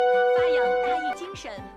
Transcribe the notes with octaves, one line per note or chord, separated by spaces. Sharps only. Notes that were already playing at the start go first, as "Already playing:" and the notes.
Already playing: B4 F#5